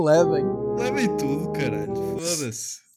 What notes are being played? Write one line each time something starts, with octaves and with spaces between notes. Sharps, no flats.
C#2 B2 G#3 G4
G#4
D#2 D#3 G#3
G#4
E2 B2 G3 G4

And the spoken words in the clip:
levem. Levem tudo, caralho. Foda-se.